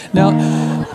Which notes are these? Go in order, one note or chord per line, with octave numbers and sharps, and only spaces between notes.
D#3 A#3 D#4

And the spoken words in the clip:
Now,